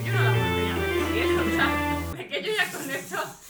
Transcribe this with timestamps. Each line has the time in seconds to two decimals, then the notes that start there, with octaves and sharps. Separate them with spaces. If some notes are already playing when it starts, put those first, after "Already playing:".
Already playing: A#2
0.14 G4
0.35 F2 A4
0.77 E2 G4
0.91 F4
1.00 D4
1.05 E4
1.19 F4
1.40 E4
1.61 E2 D4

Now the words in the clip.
Yo no la volvería a ver, Gabriel. O sea, de que yo ya con eso,